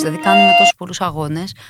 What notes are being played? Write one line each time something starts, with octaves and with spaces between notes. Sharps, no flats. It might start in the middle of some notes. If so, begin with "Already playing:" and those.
Already playing: D#4
F5